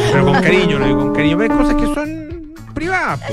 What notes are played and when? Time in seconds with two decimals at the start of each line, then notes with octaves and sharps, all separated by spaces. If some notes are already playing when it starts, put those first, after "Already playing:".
Already playing: G#4
0.14 F#3
0.48 G#3
0.82 D4
1.15 D4
1.50 D4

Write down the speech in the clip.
No, pero con cariño, lo digo con cariño. Pero hay cosas que son privadas, po.